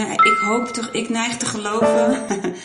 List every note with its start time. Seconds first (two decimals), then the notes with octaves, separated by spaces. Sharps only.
0.19 E6 C7
1.81 A3 D5 A5